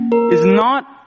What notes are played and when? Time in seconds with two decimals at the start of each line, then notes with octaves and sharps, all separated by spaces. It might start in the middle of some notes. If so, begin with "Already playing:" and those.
Already playing: A#3 C#4
0.12 A#4
0.32 A#4